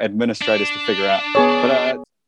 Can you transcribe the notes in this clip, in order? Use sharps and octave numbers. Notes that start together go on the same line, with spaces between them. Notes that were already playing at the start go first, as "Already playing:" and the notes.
D4
B3 G#4 C#5